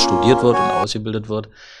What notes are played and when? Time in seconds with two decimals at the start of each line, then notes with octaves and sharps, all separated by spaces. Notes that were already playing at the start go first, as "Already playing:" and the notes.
Already playing: A#3 C#4 F4
0.52 F#4 C#5 G#5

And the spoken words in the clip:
studiert wird und ausgebildet wird.